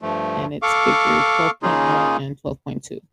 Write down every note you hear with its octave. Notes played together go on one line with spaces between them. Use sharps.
G2 F3 A3
A4 F5 C#6 D6
C#3 A#3 C#4 D#4 F4 G#4